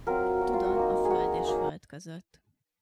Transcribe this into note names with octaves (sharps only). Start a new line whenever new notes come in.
F#3 C4 F4 A#4
F#4
F4
F#4
A#3 D#4
G#4
F#4
F#3 A#3 D#4